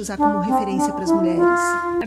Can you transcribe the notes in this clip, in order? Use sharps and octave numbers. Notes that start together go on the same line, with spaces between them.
D4
C4
D4
E4
F4